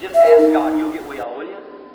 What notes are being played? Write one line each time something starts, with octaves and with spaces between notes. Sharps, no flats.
E5
A#4
D#4